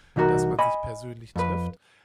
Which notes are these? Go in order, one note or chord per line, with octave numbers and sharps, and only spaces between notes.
C2 E3 D#4 F#4 A#4
D#5 G#5 B5
F2 B4